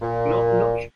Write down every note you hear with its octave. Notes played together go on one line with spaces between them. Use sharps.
A#2